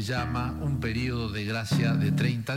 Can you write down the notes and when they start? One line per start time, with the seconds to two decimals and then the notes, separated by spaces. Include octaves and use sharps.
0.17 D#2
1.71 D3 F#3 G3 C4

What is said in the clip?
llama un periodo de gracia de 30